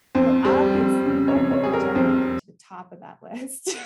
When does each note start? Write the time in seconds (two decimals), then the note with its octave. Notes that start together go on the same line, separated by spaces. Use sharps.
0.15 F2 C5
0.45 G3 C5
0.75 F2
1.06 C#3
1.28 C#5
1.35 F2
1.51 C#5
1.63 G3 G#4
1.73 A#4
1.95 F2 C5